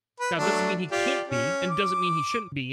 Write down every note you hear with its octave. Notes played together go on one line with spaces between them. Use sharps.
B4
F#3 A3 D4
F4 G4 D5
C#4
D6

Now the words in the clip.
Now, doesn't mean he can't be, and doesn't mean he shouldn't be,